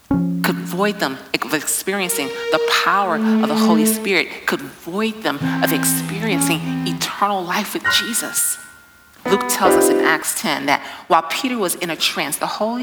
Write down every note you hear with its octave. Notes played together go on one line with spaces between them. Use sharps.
F3 C#4
A#4
A3
E2 C4
C#4
C4
C6 F6 F#6 A#6
B3
C4 D#4 F4 G4 B4 D5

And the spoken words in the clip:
could void them of experiencing the power of the Holy Spirit, could void them of experiencing eternal life with Jesus. Luke tells us in Acts 10 that while Peter was in a trance, the Holy